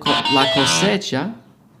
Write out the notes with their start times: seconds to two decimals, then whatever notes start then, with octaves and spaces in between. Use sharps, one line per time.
0.06 D3 A#3
0.25 D#4
0.41 A4 E5
0.57 E2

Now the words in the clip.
la cosecha,